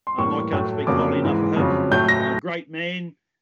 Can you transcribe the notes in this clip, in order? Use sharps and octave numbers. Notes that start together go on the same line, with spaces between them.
C6
A2 E3 G3 A#3 C#6
A2 F#3 A3
F2 C#3 F#3 A#3 D6
G#2 E3 G#3
F2 C#3 F#3
A2 F#3 A3 G6
A#6